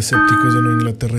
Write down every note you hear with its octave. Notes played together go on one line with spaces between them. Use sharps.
D#4 D#6 G6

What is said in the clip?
Escépticos de Nueva Inglaterra